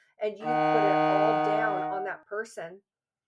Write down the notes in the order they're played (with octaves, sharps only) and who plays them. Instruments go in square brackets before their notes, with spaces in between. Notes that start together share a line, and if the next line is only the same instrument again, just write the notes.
[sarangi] D#3 [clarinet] F#5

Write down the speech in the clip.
and you put it all down on that person.